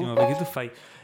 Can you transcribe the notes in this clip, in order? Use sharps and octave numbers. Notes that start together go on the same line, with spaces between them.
C#5 G#5 A5